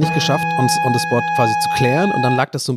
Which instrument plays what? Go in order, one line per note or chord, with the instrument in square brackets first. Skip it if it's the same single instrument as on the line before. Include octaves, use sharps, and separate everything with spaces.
[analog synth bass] E3 [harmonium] G#5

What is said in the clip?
nicht geschafft, on, on the spot quasi zu klären und dann lag das so ein